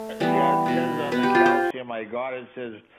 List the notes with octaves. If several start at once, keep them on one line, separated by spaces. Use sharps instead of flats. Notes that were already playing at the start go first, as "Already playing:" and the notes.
Already playing: A3
E3 G3 B3
B2 B3
B2 B3 B4
G4
F4
C5